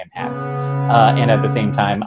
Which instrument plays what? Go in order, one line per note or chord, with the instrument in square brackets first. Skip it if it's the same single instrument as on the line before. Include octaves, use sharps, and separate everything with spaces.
[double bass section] C#3 B3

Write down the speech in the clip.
am happy. Uh, and at the same time,